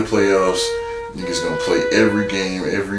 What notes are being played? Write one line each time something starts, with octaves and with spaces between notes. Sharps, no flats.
A#4
B4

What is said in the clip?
playoffs. Niggas gonna play every game, every